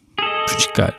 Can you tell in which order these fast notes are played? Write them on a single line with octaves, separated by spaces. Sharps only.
G#4 A4 D#5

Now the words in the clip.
Finde ich geil.